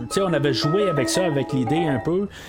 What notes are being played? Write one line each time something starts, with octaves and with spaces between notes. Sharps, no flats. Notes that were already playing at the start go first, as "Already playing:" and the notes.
Already playing: D4
A#4
E4
E4
A#4 E5
A#4 D5
E4 E5
F4 E5
D4
A4
D4 G5
F5
F4 E5